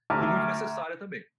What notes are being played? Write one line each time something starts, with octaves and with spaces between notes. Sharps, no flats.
D2 E5 A#5 D6 F6